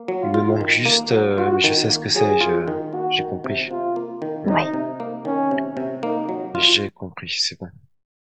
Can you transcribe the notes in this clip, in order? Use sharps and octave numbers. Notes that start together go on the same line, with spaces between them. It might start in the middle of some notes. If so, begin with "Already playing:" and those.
Already playing: A#3
F#3
F4
F4
D#3
A#3
F#3
F4 F#4
D#3
A#3
F#3 G#4
F4
D#3
A#3 F#4
D#3
C3
C3 F4
A#3
D#3
C3 D#4
C3
A#3
D#3 C#4
C3
C3
A#3 D#4
F#3
F4